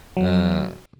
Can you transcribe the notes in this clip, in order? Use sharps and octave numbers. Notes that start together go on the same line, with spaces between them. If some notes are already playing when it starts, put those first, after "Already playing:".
F#3